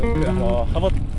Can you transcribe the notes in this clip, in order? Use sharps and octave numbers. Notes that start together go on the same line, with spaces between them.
A#3
D#3
F#3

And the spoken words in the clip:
あの、ハマ